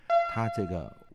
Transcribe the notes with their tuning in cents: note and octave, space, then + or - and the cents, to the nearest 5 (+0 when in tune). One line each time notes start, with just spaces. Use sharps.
F5 -40